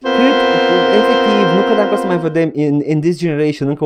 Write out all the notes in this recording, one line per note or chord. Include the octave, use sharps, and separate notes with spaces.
B3 C4 F4 A#4 C5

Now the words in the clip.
cât, cât, efectiv, nu credeam că o să mai vedem in, in this generation încă